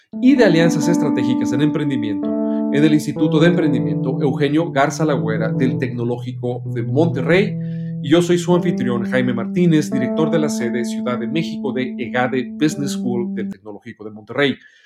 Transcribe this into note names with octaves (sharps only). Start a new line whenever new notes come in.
A3
D4
B3
D4
A3
E3
D3
D3
E3
D3
E3
D3
B2
B2
B2
E3
G3
A3
G3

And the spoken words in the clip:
y de Alianzas Estratégicas en Emprendimiento en el Instituto de Emprendimiento Eugenio Garza Lagüera del Tecnológico de Monterrey. Y yo soy su anfitrión Jaime Martínez, director de la sede Ciudad de México de EGADE Business School del Tecnológico de Monterrey.